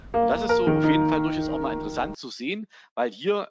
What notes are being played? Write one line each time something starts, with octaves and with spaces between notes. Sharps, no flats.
A#3
A#3
A#4
D#3
D#4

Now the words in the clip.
Und das ist so auf jeden Fall durchaus auch mal interessant zu sehen, weil hier